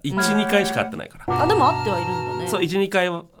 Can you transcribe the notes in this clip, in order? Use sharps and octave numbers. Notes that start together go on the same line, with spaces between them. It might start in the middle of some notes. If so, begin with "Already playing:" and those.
A3 G4 C#5 F#5 B5 F6 G#6
G2 B2 F#4 F#5 A5 A#5 D6 F6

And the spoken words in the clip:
12、回しか会ってないから。あでも会ってはいるんだね。そう12回は